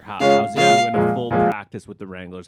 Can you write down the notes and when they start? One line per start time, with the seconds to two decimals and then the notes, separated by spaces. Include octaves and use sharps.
0.20 C#3 G#3 C#4 F4 F5
0.57 C#3 G#3 C#4 F4 F5
0.94 A#2 F3 G#3
1.31 A#2 F3 G#3